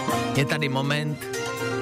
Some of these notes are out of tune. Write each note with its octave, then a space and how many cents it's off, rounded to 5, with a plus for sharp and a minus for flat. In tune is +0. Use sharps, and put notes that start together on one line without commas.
A#3 +20 D#4 +0 C6 +0